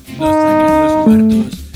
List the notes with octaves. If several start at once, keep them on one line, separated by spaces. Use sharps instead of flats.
D#4
A3